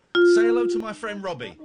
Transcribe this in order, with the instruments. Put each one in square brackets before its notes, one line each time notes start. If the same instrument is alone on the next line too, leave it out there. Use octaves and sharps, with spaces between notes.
[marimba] F4